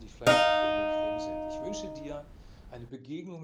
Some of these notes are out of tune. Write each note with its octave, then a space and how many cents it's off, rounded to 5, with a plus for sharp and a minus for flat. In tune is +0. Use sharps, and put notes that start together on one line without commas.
D#4 -10 F5 +0